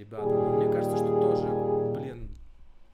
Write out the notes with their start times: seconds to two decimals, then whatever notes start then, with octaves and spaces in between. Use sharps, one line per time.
0.19 D#2 A#2 G3 G#4